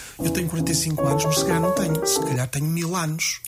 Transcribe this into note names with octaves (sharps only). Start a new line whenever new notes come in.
E2 C#3 E3
E2 C#3 E3
E2 C#3 E3 C#5
A4
C#5
E2 C#3 E3 G4
A4
C#5
C#2 C#3 E3 A#3 D5
A#4
G4
C#3 E3 A#3 A4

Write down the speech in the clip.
eu tenho 45 anos, mas se calhar não tenho. Se calhar tenho mil anos.